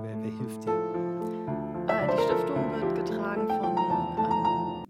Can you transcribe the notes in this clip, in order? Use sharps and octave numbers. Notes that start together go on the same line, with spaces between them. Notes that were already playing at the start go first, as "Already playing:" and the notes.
Already playing: A2 A3
A3
A3
F3 A4
F3
A3
D2
F3
E5
D2 D5
C5
A#4
F3 A4
D2
F3 G4
A3
A3 A4
G5
F3 G5
A#5
E2 A5
A3 A5
A#5
F3 A#5